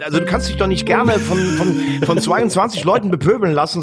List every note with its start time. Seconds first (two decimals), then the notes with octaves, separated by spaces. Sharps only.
0.13 F#3 C5
0.33 C#2
0.52 C#3
0.72 A3
0.87 A4
0.91 A3 A#4
1.10 F#2
1.30 D#3
1.49 D#4
1.69 C#4
1.88 C#3
2.08 A3
2.27 F#4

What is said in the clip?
Also du kannst dich doch nicht gerne von, von, von 22 Leuten bepöbeln lassen.